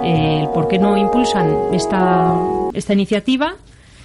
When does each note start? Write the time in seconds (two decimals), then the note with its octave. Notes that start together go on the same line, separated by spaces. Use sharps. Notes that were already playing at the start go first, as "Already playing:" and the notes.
Already playing: A#3 B3 C#4 F#4 B4
0.23 D#4
0.52 A#3
0.81 D#4 G#4
1.12 D#4
1.40 F#3 G#4
1.69 E4
1.99 F#3 F#4
2.29 F#3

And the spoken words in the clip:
Eh, el por qué no impulsan esta, esta iniciativa,